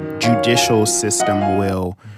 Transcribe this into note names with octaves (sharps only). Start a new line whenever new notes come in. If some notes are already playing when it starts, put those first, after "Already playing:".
Already playing: F#2 D#3
D#3 C#5 F5
F3 F5 G#5
F3
F3 D#5 F#5
F5 G#5
F3